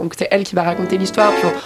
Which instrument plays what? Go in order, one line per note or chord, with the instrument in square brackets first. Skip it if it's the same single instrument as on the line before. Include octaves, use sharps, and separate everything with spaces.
[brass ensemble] G2 F#3 A3 [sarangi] E4
[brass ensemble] C4 F#4 A4 [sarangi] C#4 [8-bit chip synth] F4 A5